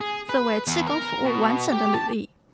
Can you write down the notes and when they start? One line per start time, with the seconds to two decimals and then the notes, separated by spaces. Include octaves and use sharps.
0.01 G#4
0.29 B4
0.68 E2
0.87 A#4
1.25 B2
1.72 G4
1.94 A5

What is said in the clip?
作为志工服务完整的履历。